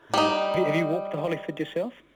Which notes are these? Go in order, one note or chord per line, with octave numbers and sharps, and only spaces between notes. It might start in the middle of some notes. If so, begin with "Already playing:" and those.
G3 D#4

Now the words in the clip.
Mm. Have, you, have you walked the Hollyford yourself?